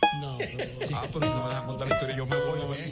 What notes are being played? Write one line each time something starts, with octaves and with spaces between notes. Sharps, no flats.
G#5
D#4
E5
B4